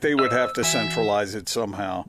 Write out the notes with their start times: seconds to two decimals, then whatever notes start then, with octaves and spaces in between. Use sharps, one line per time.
0.19 C5 D#5 E6
0.62 E3 F#4 E5 G#5